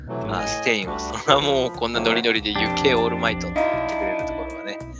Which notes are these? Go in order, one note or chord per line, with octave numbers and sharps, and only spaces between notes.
C3 E3 F#3 A3
A2 D#5 G#5
G3 A3 D4 F#4
F#2 F4 A#4 B4 E6
F3
C3 D#3 F3 F#3 A3 A#3
F2 D4 G4
D#4 E4 F5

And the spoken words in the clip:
あステインはそんなもうこんなノリノリで行けオールマイトって言ってくれるところはね、